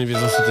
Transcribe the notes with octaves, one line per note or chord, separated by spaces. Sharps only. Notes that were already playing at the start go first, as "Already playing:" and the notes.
A3 C#4 E4 E5
E5
F#5